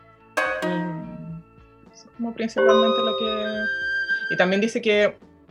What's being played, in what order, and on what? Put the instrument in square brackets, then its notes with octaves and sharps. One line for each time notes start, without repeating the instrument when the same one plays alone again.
[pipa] C5 C#5 D#5 F#5
D#4
[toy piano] G4 C5 D5
[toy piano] C6 [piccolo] D#6
[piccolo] G6